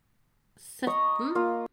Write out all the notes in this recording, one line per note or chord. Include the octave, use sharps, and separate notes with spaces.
D#5 A#5 C#6 D#6
A#3 F4